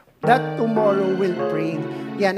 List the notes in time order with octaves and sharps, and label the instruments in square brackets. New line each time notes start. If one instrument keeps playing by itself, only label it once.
[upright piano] D#3 [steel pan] A4 G5 [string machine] D5
[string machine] A3 C5 F#6 [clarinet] C#4 [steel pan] F#4
[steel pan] F4 C#5 [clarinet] G#4
[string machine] C#3 A3 F#4 [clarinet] E4